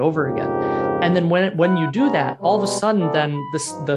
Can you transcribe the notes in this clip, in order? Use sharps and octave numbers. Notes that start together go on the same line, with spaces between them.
F2 G#2 C#3 F3 G4 A#4
E4 F#5 F#6
C3 B3 C#4 A#5
B2 G3 G#3
E3 B3 A4 D5
B5
G2 F3 D#4